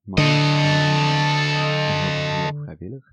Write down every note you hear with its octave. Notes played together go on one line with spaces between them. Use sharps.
D3 A4 D#5